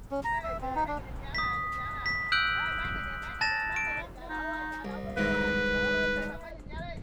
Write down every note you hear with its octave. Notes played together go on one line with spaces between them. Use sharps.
C#4
A#5
E5
C4
D#4
D4
D#6 B6
B6
E6 F#6 G6 D7 F#7
A5 A6 A#6 E7
D7
D#4
C2
C2 G#2 D#3 B4